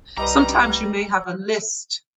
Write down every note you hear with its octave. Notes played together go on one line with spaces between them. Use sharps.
C2 G3 B4 D#5 A#5 D6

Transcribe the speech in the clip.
Sometimes you may have a list.